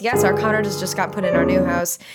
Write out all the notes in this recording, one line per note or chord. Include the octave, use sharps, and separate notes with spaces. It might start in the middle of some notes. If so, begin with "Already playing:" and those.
G2 D3 F3 G#3 G#4
D5
E2 C#3 F3 G#3 C#5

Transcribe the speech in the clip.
Yes, our counter just got put in our new house